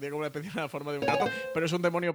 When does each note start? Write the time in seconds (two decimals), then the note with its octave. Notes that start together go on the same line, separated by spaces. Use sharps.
1.02 C#5
1.08 G#5
1.14 C#5
1.20 F#5
1.26 C5